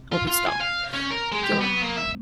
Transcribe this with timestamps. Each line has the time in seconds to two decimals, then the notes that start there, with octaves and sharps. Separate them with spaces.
0.12 F4
0.28 F4
0.47 G#5
0.61 F5
0.94 C#4
1.11 A#4
1.32 G#3
1.43 G4
1.61 B3
1.81 A#3
1.97 E5